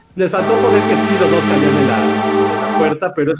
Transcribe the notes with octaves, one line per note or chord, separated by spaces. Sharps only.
G#2 A3 G4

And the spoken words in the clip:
les faltó poner que sí, los dos cabían en la, en la puerta, pero es